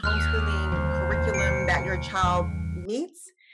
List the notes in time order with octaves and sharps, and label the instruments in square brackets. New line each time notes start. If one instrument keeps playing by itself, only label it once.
[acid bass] D#2 [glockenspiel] F6 F#6 F7
[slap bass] F2 D3 G3 [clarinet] C5
[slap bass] A1 E2
[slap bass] D2 B2 F#3 [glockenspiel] C#7 D7
[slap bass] E2 G2 C#3